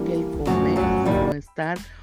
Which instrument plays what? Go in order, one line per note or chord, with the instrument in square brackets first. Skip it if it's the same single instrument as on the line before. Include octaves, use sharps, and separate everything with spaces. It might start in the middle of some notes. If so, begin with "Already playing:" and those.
Already playing: [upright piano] E3 G3 A#3 D4
[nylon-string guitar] F#2 F#3 [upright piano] A#2 F3 A3
[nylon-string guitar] F#2 F#3
[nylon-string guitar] G2 G3 [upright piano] A#2 F#3 A#3 D#4 G4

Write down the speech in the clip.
Que el comer, sino estar